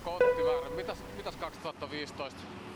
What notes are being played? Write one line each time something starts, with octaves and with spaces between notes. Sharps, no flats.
B4